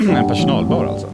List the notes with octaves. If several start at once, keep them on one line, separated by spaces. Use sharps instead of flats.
G2 D3 G3
A1
G2 D3 G3